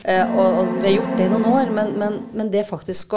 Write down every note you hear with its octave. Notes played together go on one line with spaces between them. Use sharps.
E3 F#3 A3 A#3 C4